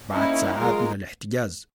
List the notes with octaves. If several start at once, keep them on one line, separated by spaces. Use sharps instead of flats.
A#3 C#4 D#4 E4
F#3 G#3 F4 A#4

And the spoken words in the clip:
بعد ساعات من الاحتجاز.